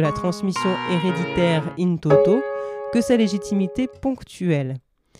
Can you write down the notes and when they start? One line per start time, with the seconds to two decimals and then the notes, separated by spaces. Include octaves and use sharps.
0.04 G#3 C#6
0.56 B2 A#4 C6
1.09 A2 C#3
2.10 G#4 C#5